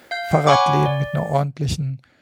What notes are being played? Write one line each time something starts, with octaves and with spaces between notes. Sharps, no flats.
F5 G6
C#5 F#5 G#5 B5 C#6 D6
D5